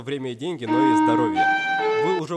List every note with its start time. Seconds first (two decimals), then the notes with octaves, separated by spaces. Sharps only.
0.67 D#4
1.36 G5
1.81 A4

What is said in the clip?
время и деньги, но и здоровье. Вы уже